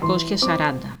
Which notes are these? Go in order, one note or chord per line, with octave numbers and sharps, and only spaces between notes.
E3 C6
C4 D6